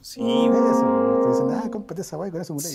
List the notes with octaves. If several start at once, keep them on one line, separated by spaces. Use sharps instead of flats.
G#3 A#3 C4